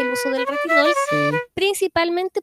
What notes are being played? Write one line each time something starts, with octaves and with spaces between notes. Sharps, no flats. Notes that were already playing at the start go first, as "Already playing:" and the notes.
Already playing: B4
B4
C#5
D5
E5
D5
C#5
D5
B4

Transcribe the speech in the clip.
el uso del retinol, Sí. principalmente